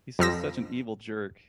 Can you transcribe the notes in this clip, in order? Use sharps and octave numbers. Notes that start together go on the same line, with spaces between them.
F2 F3 E6 A#6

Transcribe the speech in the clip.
He's just such an evil jerk.